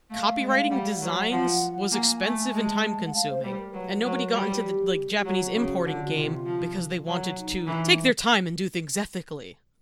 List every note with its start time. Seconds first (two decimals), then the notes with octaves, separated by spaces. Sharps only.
0.10 A3 F5
0.40 G#3
0.70 G3 F#5
0.81 F5
0.92 F#5
1.01 F#3
1.31 F3
1.91 A#3 G#5
2.22 A3
2.52 G#3 A5
3.07 F#5
3.13 F5
3.28 C5
3.44 G3 B4
3.57 A#4
3.70 F#3 B4
4.03 F#3 B4
4.16 A#4
4.28 B4
4.34 G3
4.65 G4
5.25 F#3 F#4
5.55 C#3
5.85 D3 F#4
5.93 F4
6.01 F#4
6.15 C3 F4
6.45 F3
7.06 F#3
7.36 D#4
7.67 E3